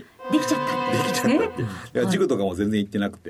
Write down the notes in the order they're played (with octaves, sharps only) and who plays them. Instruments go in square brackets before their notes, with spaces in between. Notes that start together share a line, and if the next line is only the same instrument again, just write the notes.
[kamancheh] B3 C5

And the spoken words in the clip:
できちゃったってね。できちゃったって。いや、塾とかも全然行ってなくて。